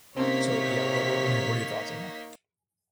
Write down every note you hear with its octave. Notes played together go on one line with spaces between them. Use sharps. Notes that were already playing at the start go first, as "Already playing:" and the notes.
C3 A#3 C4 C#4 D#4 C#5 B6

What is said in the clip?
So Yeah. yeah, what, what what are your what are your thoughts on that?